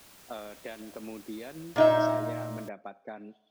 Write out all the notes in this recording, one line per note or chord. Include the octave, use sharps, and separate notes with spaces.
A#2 D#4 E5